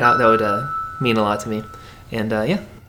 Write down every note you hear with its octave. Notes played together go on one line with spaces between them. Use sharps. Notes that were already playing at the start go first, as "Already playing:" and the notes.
E6 F#6